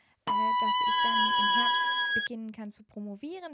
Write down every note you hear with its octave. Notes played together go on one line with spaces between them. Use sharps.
B5
G#6